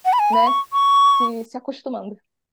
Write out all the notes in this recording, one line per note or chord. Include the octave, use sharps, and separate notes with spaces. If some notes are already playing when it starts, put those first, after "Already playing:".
F#5
B5
G#5
B5
C#6
C#6